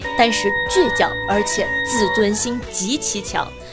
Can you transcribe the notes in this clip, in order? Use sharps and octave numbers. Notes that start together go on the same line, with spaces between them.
B4 A#5 A#6